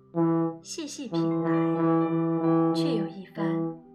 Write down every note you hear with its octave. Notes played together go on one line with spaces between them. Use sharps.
E3
E3
E3
E3
E3
E3
E3
E3